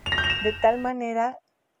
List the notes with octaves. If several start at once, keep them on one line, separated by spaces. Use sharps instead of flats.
F7
A#6
G6
F7
E7